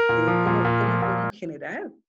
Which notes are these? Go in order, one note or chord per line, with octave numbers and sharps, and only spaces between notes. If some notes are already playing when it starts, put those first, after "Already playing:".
Already playing: A#4
A#2
F3
A#2
A#2
F3
A#2